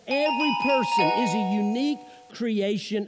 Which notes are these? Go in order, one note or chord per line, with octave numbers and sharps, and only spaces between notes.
G#5
A#5
G#5 B5
G#5
A#5
A#5
B4 D#5 F#5 G#5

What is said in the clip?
every person is a unique creation